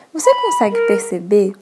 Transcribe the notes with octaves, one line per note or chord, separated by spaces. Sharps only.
B5
A#4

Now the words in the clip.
você consegue perceber